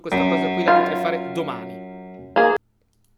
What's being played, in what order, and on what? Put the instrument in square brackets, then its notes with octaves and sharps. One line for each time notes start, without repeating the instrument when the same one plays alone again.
[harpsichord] F#2
[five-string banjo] F4
A#3 G#4